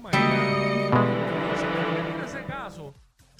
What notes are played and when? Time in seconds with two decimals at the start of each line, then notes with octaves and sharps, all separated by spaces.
0.13 C#3 G3 G#3 A#3 F#4 D#5 E5 C#7
0.92 B2 D3 E3 F3 G#3 B4 C6